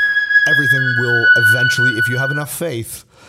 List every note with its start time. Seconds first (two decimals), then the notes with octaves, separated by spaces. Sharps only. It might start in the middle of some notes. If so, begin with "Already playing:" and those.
Already playing: G#6
0.77 F#6